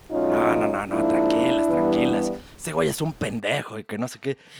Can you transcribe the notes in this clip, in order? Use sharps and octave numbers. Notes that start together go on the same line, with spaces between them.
B2 F#3 A3 C#4 D#4 F4
G#2 F3 A#3 D4 E4
G2 E3 G3 B3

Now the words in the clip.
No, no, no, no, tranquilas, tranquilas. Ese güey es un pendejo y que no sé qué.